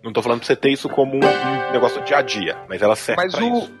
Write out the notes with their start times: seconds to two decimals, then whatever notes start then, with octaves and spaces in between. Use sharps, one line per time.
1.22 G4 C5 D5 F#5